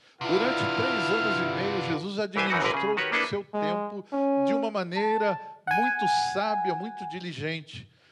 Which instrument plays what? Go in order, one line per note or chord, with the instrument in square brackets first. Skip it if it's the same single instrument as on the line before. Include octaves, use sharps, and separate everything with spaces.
[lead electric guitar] C3 D4 [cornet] E4 [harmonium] F4 B4 F#5 [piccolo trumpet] F6
[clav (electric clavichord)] C2 E3 G4 C5 G#5 A5
F#2 D#3 E3 D#4 F#4
G1 E2 D3 A#4 B4
C#3 G#4
D#3 F#4 G4 B4 C#5
A#3 B3 D4 E4 A4 B4
[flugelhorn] G#3
C#4
A5
[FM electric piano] F#5 G#5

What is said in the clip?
Durante três anos e meio, Jesus administrou seu tempo de uma maneira muito sábia, muito diligente,